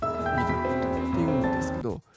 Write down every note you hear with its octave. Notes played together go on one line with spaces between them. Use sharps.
E1 E5 E6
E5 E6
E2
G5 G6
E1 B5 B6
B2 B5 B6
C4
E2
C4
B1
C4
E2 A5 A6
D#3